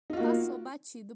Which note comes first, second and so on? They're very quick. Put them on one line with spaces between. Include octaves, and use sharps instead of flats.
D#4 F4 F#4 A#3